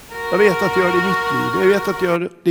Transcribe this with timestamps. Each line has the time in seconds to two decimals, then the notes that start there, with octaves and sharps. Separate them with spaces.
0.13 F#4 A#4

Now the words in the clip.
Jag vet att jag gör det i mitt liv, jag vet att jag gör det